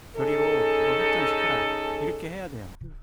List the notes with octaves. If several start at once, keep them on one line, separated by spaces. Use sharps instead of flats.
C#4 D#4 G#4 A4